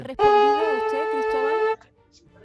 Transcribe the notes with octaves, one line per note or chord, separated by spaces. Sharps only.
G#4
A4